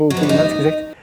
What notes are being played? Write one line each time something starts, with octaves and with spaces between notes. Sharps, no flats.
F#3
B3
G3
D#4